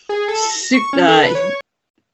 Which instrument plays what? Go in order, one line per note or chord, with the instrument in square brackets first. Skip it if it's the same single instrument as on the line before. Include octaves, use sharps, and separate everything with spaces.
[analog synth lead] G#4
A4
A#6
C#6
C#4
A4
B4
C#5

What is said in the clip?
six, uh,